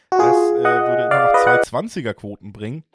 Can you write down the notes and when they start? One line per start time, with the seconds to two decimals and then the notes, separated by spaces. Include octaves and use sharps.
0.12 F#4
0.19 F4 G#4
0.65 D#5 F#5
1.11 D5 F5
1.34 B4 D#5
1.47 F#5